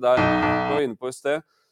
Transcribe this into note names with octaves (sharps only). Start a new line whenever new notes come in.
B1 D#4
B1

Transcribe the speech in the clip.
Det er, som vi var inne på i sted,